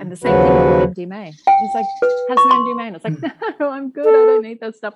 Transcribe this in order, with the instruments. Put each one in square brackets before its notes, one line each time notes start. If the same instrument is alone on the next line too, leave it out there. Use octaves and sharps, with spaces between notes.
[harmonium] D#2 C#3 F3 F#3 F#4 B4
[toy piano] G5
B4
C#6
C6
[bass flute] A4